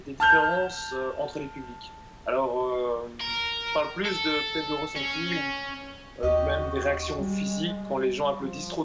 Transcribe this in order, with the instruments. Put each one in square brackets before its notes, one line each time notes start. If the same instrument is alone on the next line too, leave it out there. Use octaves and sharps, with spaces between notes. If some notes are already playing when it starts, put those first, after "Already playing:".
[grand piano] A5 F6 G6 F7
[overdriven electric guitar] A#4
A4
C#4
[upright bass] D#2 [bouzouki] C#4 G4 D#5 [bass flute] F#4
[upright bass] G3 [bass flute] G#3
[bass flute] F3